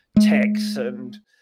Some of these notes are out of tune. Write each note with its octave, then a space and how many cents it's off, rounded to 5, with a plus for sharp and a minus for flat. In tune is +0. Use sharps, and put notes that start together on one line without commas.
G#3 +25